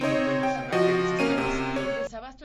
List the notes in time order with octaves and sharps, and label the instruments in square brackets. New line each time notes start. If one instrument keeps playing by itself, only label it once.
[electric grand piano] C4 D#4 C#5 D#5
G5
F3 F#4 D#5
A#3 C#4 D#7
C3
C#5